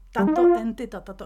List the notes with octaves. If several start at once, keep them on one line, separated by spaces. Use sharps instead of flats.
G3
D#4
F4